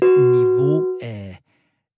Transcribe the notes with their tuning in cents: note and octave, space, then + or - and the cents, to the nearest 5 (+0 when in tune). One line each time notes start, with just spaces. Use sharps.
F#4 +0 B4 +0